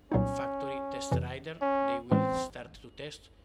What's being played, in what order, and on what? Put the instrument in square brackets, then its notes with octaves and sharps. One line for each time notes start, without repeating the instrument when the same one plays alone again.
[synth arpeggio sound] C2 A#2 F#3 B3 D#4 [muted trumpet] C#4
[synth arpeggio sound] F2 C3 E3
[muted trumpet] C#4
[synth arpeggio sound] A2 E3 G#3 C#4 [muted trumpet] C4